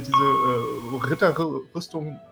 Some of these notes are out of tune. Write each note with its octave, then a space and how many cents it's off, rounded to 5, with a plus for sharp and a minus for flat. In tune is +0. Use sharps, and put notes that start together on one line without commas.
C#6 -20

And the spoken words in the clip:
diese äh, Ritterrüstung